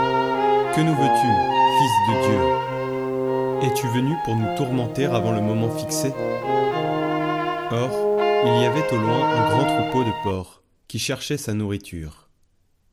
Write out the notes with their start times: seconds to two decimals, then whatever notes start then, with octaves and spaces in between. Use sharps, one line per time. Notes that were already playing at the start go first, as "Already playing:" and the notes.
Already playing: C3 A#4
0.38 G#4
0.67 F4
0.96 A#2 G#5
1.24 C3
1.53 A#5
2.11 C3 C5
2.40 A#4
2.69 C3 C5
3.27 A#4
3.56 G#4
3.85 A#4
4.14 G#5
4.42 F3 F5
4.71 D#3 D#5
5.00 F3
5.59 D#3
5.87 D#3
6.16 A#2 C5
6.45 C3 G#4
6.74 D#3 F4
7.89 G#3
8.19 F4
8.48 A#4
8.76 C5
9.05 D#3 A#4
9.63 F5
9.92 A#5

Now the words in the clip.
Que nous veux-tu, Fils de Dieu? Es-tu venu pour nous tourmenter avant le moment fixé? Or, il y avait au loin un grand troupeau de porcs qui cherchait sa nourriture.